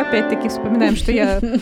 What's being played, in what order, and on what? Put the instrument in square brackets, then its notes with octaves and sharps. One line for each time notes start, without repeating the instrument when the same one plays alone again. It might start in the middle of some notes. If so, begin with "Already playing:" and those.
Already playing: [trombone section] C3 F#3 A3 D4